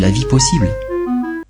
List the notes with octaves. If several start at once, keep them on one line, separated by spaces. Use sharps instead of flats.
D#4
G#4
A#5
C5
F4
B3
E4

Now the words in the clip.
la vie possible.